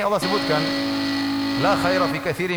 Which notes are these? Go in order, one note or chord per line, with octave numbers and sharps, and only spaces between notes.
C#4 E4